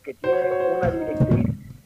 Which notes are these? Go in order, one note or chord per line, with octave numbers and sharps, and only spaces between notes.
F#4 C5
C#5
C5
C#5
C5
D#4